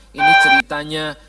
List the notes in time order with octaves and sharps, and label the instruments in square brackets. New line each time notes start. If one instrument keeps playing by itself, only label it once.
[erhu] G5